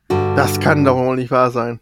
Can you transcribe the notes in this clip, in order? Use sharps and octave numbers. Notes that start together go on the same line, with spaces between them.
G2 D3 F#4